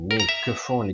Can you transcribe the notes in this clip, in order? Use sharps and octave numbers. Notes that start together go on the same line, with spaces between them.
A#4
A#5
E5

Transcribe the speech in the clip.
mais que font les